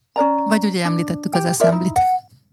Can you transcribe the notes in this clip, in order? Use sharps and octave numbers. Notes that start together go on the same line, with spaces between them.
C#4 A#4 D5 A#5
D4
G4 G5
F4 A#4 D5 E5
D#4 E4
F#5